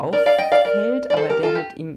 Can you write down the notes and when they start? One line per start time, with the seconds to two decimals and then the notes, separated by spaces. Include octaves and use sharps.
0.13 A#4 D5
0.26 D5 F5
0.38 D#5 G5
0.52 D5 F5
0.65 A#4 D5
1.10 D5
1.17 A4 C5
1.29 G4 A#4
1.43 F4 A4
1.55 G4